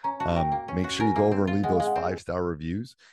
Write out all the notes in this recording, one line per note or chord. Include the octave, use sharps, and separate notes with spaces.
C#4 A#5
F#4 A5
A#4 G5
A#3
C#4
F#4
A#4 G#5
A#3
C4
F4
G#3 F#5
F5
G#3
F#5
C4